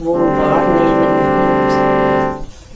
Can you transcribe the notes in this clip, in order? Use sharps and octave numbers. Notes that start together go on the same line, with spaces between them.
D2 G3 C4 D4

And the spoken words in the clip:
wohl wahrnehmen und